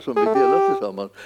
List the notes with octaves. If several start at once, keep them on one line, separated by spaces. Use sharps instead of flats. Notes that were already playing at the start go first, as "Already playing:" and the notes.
G#4
A3
G4